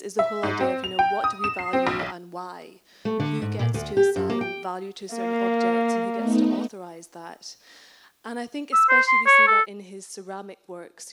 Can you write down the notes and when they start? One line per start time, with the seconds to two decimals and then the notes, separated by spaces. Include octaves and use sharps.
0.19 E5
0.43 G#2
0.60 C4
0.84 F7
0.99 G5
1.24 D#6
1.44 E7
1.59 C7
1.73 C4
1.87 A#1
1.99 B1
3.05 A3
3.20 D3
3.42 G#2
3.59 A#2
3.74 D2
3.97 G4
4.16 F#2
4.30 A#3
4.41 G5
5.15 A#3 F5
6.16 A3 B3 D#4
8.73 E6
8.89 C5
9.07 C6
9.26 C#5
9.47 A4